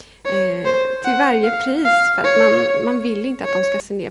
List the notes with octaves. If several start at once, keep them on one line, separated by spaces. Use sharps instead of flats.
C#5
C5
F#5
F5
F5
C#5
C#5